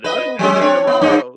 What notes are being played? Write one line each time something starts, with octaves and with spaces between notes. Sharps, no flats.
B4 D#5
F#3 G#3 C#4
C4 D4 C#5
B3
G2 A#3 D#4